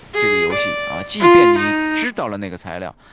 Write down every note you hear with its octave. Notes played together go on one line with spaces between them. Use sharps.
G#4
D5
F4
D#4